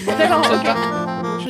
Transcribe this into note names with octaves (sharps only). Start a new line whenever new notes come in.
A2 A3 C4
A2 A#3
A#3
A3 C4
C4
F3 A#3
D4
F3
C4
F3 A#3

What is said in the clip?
mots ne D'accord, fonctionnent ok. pas. Donc Je